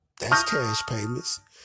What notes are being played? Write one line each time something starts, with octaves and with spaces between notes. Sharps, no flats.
A5 C#6 D#6 F6 G6 A#6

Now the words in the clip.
That's cash payments.